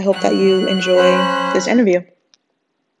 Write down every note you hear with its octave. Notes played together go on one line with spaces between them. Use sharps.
F#3 F#6
C#4 C5 B5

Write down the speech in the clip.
hope that you enjoy this interview.